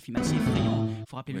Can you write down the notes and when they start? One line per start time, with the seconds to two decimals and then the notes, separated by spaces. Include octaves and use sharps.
0.17 B3
0.27 D#3
0.36 A3
0.46 B2
0.55 A2